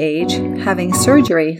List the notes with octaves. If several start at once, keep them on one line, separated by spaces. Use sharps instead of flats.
G2 F#3 B3
A#2 F#3 B3 C#6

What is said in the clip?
age, having surgery